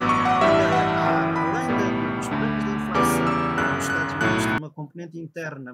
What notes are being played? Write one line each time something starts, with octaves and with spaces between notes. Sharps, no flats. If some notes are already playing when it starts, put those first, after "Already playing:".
Already playing: A1 G2 F#3 B3 D6 E6
C#6
F#5
A1 G2 E3 G3 E5
F#5
G1 F#2 E3 G5
B5
B1 A2 G3 B3
D2 D3 A3
E2 C#3 G3 B3 D6
E6
G1 F#2 C#3 F#6
F#6
B1 A2 F#3 A3 F#6